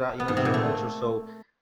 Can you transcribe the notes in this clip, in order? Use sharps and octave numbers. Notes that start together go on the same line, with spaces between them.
B3
G#2
C3
A#2
A3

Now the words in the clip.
out you know it's your culture so